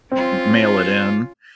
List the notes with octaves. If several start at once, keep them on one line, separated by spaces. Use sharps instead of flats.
C4 C#4 F4